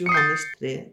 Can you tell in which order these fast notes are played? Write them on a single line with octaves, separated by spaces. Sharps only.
C#7 D#6 C7 G6 A6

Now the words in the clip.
Johannes 3,